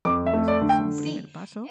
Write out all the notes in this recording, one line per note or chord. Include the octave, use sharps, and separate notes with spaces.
F2 D6
E5
A3
D5
D3
G5